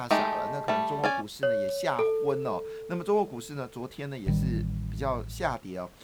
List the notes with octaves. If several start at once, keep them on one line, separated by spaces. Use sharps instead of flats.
G#3 A3 D#4 G4
G3 A3
C#4 D5 G#5
C#5
A4
A1 D#3 G3